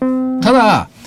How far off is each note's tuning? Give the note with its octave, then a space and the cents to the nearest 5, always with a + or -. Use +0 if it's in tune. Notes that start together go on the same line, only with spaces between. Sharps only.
C4 -25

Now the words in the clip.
ただ、